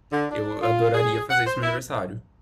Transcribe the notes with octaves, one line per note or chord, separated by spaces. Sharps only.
D3
D4
F4
G#4
F#5
C5
E4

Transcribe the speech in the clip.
Eu adoraria fazer isso no aniversário.